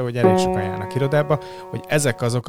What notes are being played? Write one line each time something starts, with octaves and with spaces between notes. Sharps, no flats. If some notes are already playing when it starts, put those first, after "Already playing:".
F#3